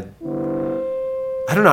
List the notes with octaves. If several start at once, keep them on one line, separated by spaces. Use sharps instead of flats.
D3 G3 B3 E4 C5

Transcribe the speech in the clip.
Uh, I don't know.